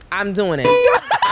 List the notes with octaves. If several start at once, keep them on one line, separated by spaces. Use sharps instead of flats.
B4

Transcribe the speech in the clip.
I'm doing it.